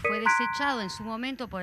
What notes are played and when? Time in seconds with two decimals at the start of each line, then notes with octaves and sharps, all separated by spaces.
0.04 A#4 D5 D#6 B6 C#7 D#7
0.25 A#5 C6 F#6 G#6 B6 D7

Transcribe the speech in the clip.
fue desechado en su momento por